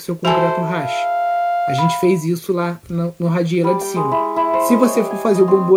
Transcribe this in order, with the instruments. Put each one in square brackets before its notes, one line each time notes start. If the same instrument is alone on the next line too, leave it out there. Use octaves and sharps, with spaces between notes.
[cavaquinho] E4 A4 [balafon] F#4 G#5 [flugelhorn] C5
[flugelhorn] F5
[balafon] B5
[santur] G3
G5
G#3
E4
E4
C5
D#5
C#5
G4
G#5
D#5
C4